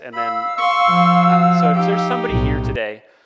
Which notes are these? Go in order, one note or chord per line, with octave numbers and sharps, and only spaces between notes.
F5 B5 E6
C6 C#6
F3
F#4
D#4 G4
B1 A2